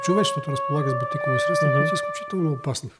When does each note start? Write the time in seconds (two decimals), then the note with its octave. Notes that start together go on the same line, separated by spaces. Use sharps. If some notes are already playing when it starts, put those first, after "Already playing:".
Already playing: C#5
0.42 C#5
0.75 D5
1.08 D5